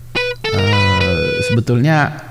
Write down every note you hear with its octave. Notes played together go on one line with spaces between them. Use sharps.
B4
A4
A#4
B4
B4